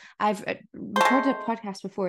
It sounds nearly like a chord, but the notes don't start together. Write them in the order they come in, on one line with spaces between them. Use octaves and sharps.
C5 A3 G#3